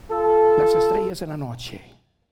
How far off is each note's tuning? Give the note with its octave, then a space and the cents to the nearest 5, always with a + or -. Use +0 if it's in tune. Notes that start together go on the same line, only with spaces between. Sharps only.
F4 -25 A4 -10